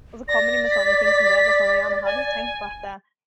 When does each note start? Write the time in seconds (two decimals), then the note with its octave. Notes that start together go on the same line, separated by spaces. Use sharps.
0.28 D5 A#6
0.71 B6
2.05 G#5